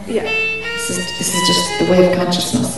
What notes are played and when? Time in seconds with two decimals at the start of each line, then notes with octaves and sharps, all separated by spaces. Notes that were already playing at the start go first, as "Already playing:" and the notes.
0.25 A4
0.62 A#4
0.96 A#5
1.33 B5
1.67 G#4